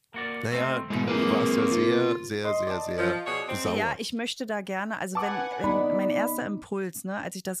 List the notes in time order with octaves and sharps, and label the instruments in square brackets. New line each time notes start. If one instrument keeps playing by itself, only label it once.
[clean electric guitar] A#3 F#4 D5
A3 C4 D#4
[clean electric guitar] G#2 E3 [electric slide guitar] G#3 A4
[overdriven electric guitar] A#3 [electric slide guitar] C4 G#4 B4
[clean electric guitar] C3 [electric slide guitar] F4
[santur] D#5 C6
D5 A5
[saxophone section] F3
B2 G#4 C#5
C4
[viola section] B4 F#5 G#5 [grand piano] A5 D6
[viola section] B3 [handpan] D#4 [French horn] D5 [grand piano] B5